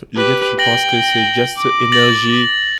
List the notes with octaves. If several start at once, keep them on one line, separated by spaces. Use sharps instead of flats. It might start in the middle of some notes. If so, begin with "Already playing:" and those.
G4 B4
G5 A#6 F#7
D6
A6 A#6 F#7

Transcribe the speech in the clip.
les jets, je pense que c'est Just Energy